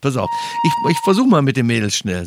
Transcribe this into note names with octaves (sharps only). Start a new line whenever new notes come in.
A#5